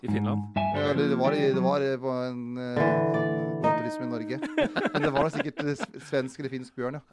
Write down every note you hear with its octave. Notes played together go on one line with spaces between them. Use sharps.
G#2
G2 E5 G#5
G2 G3 A#4 C5
F3 A#3
D3 D#3 F3 G3 G4
F#3
D3 E3
D5
D#4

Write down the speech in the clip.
i Finland. Ja, Eller det var, det var eh, på en eh, sånn gårdsturisme i Norge. Men det var da sikkert eh, svensk eller finsk bjørn, ja.